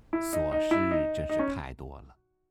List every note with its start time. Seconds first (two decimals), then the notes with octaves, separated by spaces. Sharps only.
0.13 E4
0.33 D#4
0.52 D#4
0.71 E4
0.91 D#4
1.29 D#4
1.39 C#4